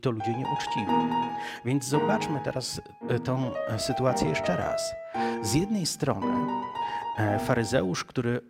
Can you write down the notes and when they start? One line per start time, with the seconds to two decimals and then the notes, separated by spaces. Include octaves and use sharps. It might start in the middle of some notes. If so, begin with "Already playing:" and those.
0.20 G5
0.34 G#5
0.45 A#5
0.56 G#5
0.67 A#5
0.78 G#5
0.87 E2 B2 A#3 A#5
1.00 G#5
1.11 A#5
1.22 G#5
1.94 G#2 D#3 A#3 A#5
2.21 G#5
3.01 E2 B2 A#3
3.43 C#5
3.55 D#5
3.72 E5
3.90 G5
4.08 G2 G3 A#3 G5
4.26 E5
4.44 D#5
4.61 E5
5.14 A#2 A#3 G5
6.21 B2 G3 B3 B5
6.35 B5
6.48 A#5
6.62 B5
6.75 A#5
6.82 G#5
6.88 A#5
7.02 A#5
7.15 G#5
7.23 E5
7.28 B2 A#3 G5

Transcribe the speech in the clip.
to ludzie nieuczciwi. Więc zobaczmy teraz e, tą e, sytuację jeszcze raz. Z jednej strony e, faryzeusz, który